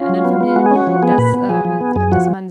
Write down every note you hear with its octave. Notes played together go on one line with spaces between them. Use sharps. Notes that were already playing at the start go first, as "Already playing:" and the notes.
Already playing: C#4 F4
F#3
B3
B3
G#3 F#4
G#4
C#4 F#4
F3
B3 G#4
A#2 B4
B3
F3 G#4
F3
B3
F#2 G#4
F3 F#4